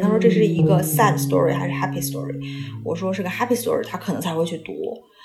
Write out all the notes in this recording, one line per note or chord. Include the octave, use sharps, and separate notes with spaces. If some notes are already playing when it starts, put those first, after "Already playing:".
Already playing: F#3
E3
D#3
C#3
A2